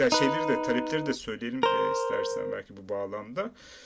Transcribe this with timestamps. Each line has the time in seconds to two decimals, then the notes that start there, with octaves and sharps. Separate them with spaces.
0.12 D#4 B4
1.63 A#4 C5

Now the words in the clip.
Yani şeyleri de, talepleri de söyleyelim e, istersen belki bu bağlamda.